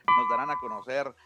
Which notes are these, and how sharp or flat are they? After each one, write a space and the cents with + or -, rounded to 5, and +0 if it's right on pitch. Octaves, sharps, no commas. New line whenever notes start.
B5 +30 D6 +0